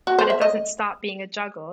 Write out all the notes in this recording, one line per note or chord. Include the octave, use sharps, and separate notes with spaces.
F#4
C5
E5
D#5